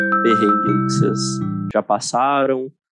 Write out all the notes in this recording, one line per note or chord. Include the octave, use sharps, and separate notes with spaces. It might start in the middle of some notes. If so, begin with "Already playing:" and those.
Already playing: G3 E4 C5 G6
E6
E6
E6
C3 G3 E4
A2 E3 G3 D4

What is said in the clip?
perrengue que vocês já passaram?